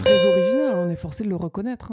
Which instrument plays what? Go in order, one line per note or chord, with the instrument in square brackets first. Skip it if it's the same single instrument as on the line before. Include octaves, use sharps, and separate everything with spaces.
[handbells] C5